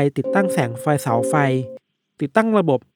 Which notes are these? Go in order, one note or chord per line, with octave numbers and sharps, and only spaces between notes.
A#3 C#4 G4 C5
A#3 C#4 G4 C5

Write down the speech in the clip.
ติดตั้งแสงไฟเสาไฟติดตั้งระบบ